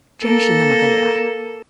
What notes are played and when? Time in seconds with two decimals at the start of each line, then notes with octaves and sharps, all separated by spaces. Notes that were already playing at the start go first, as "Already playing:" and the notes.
0.21 A#3 A4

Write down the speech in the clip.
真是那么个理儿。